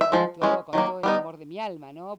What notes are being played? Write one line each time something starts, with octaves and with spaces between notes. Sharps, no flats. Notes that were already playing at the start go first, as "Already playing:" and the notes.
E5
F3 G#3
E3 G#3 C#4
D#3 F#3 A#3
G3 B3 D#4